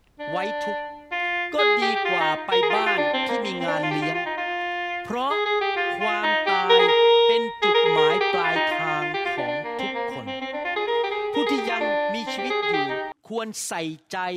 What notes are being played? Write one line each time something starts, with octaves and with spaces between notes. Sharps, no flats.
D4
F4
G#4
G4
G4
F4
D#4
A#4
G#4
F4
G4
F4
D4
C4
A#3
C4
C4
D4
F4
G4
F4
F4
D#4
F4
G#4
G#4
G4
F4
F4
D#4
G4
A#4
G#4
A#4
G#4
A#4
G#4
A#4
G#4
G4
G4
F4
D#4
F4
F4
F4
G4
F4
D4
D4
A#3
C4
A#3
C4
C4
C4
D4
F4
G#4
A#4
G4
G#4
A#4
G#4
G4
F4
D4
C4
G4
G#4
G#4
G4
D#4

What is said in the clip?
ไว้ทุกข์ก็ดีกว่าไปบ้านที่มีงานเลี้ยงเพราะความตายเป็นจุดหมายปลายทางของทุกคนผู้ที่ยังมีชีวิตอยู่ควรใส่ใจ